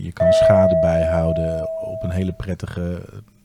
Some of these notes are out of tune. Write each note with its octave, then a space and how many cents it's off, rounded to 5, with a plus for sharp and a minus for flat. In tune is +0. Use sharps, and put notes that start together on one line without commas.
E5 -30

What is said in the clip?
Je kan schade bijhouden op een hele prettige,